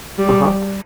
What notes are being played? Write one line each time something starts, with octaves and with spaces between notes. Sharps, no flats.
G3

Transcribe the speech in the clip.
ajá.